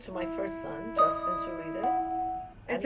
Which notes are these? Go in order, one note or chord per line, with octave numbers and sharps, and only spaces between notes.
E4
D5 D#5 D#6
F#5